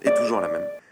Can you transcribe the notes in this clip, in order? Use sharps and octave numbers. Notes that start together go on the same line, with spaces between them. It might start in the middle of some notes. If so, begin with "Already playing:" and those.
D5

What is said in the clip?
est toujours la même.